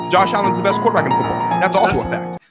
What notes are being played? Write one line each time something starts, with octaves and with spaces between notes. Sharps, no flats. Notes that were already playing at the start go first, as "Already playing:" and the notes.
Already playing: A#1 A#5
A#1 B5
A#2 A#5
G#3 B5
A#1
A#5
A#1
A#5
F3 G#5
F3 F#5
F3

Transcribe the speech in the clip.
Josh Allen's the best quarterback in football. That's also a fact.